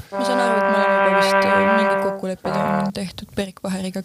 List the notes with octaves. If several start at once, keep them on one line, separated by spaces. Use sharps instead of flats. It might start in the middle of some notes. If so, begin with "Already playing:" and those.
G3
D#2